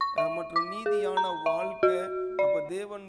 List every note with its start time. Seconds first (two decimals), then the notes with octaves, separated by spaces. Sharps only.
0.01 C#6
0.18 E5
0.56 D6
0.86 G#4
1.17 A#5
1.46 E5
1.83 F#4
2.39 D5